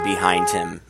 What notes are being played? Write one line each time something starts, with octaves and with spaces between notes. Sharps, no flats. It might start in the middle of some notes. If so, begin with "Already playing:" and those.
Already playing: G#4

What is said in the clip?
behind him,